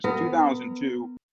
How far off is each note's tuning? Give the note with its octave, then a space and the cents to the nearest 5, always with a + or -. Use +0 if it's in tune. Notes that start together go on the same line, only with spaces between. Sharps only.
B3 +20 A#4 -20